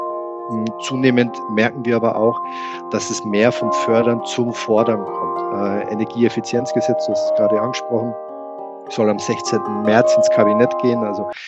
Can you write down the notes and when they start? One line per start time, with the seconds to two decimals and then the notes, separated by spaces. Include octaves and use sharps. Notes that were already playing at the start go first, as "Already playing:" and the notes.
Already playing: A#3 F4 D#5
0.10 G#3
0.39 F4
0.68 F3
0.87 C#5
0.98 C#4
1.07 G4
1.27 C4
1.56 F3
1.84 F3
2.14 F4
2.44 C4
2.73 F3
3.02 F3
3.31 D#4
3.60 C#4 F4
3.90 G3
4.19 G3
4.48 F4
4.77 A#3 G4
5.07 F3
5.36 F3 F5
5.65 C#4
5.94 A#3
6.24 G3
6.53 G3 D#5
6.68 F5
6.82 D#4 G5
6.97 F5
7.11 D#4 D#5
7.26 C#5
7.41 D#4 C5
7.55 G4
7.70 A#3
7.99 A#3
8.28 C#4
8.58 G3
8.87 G3 G#4
9.16 F4
9.45 C4 G4
9.65 G#4
9.75 G#3
9.85 D#5
10.04 G#3 C#5
10.33 F4 C5
10.63 C4
10.92 G#3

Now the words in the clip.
Hm, zunehmend merken wir aber auch, dass es mehr vom Fördern zum Fordern kommt. Äh, Energieeffizienzgesetz, du hast es gerade angesprochen, soll am 16. März ins Kabinett gehen. Also